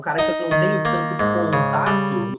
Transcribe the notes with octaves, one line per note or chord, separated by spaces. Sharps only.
D#4
D#3
A#3
G#2
C#3
G3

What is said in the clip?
cara que eu não tenho tanto contato no